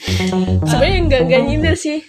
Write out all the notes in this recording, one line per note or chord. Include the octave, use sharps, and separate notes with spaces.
F#2
F#3
F#3
F#2
D#3
G#1
E1
F1
E3
A#3
A1
F2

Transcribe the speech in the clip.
Sebenarnya enggak enggak nyindir sih.